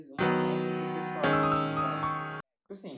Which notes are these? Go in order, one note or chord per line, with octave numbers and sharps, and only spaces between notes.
D#3 F#3 B3
D#3 G#3 C#4
E6
D#6
E6
D#6
C#6